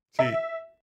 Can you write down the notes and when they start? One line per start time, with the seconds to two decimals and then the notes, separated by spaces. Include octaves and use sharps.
0.19 E5